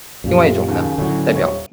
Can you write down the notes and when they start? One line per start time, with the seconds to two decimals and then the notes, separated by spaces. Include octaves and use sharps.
0.24 F#2 A#2 G4 F5
0.69 D#2 C#3 C#4 G#5
0.98 A2 D3 F#3
1.34 D#1 C#5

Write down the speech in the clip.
另外一种呢代表。